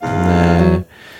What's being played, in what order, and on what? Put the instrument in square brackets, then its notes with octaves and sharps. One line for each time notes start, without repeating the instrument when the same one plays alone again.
[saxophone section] E2 G#2 F5
[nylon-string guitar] F#3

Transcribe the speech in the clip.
e,